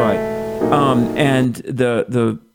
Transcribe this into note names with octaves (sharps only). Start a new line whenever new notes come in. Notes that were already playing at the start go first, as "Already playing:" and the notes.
Already playing: E2 B2 G#3 A3
A#2 F#3 A#3 D#4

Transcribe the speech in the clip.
right. Um, and the the